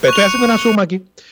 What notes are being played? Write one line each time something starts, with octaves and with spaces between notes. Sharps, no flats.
C#6 F#6 C#7 F7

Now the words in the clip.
pesos. Estoy haciendo una suma aquí.